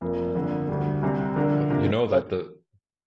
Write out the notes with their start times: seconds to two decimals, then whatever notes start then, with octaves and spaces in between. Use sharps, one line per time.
0.01 F1 F2 F3 A#3
0.35 F2 D3 A#3
0.69 D2 D3 G3
1.03 C2 C3 G3 C4
1.36 D3 F3 D4 F4 A#4
1.70 C3 A#3 D4 F4 A#4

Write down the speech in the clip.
um, you know that the